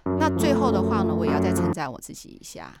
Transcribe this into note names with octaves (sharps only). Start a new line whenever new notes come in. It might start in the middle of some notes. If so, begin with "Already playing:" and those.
F#2
F3 A3
F#2
F3 A3
F#2
F3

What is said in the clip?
那最后的话呢，我也要再称赞我自己一下。